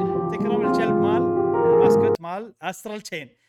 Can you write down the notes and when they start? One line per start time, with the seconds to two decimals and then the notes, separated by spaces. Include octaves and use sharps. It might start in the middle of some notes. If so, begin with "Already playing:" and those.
Already playing: F3 G4
0.15 F3
0.39 G#3
0.63 C4 F4
0.87 G#2
1.12 F3
1.36 F3 G4
1.54 A#4
1.60 F3
1.72 G#4
1.84 G#2
1.90 G#4